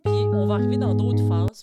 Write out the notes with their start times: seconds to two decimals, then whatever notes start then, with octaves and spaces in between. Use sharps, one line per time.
0.05 G#2 G#4
0.33 G#3
0.59 B3
0.86 G#2
1.13 G#2